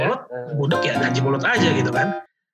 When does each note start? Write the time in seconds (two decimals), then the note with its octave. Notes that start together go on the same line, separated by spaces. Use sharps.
0.71 D4 F4 C5
0.95 B2 F3 C4 C#4 F5
1.56 G#2 B2 D#3 F#3
1.92 F4 D#5 F5 G5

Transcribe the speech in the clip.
Bolot, budek ya Haji Bolot aja gitu kan.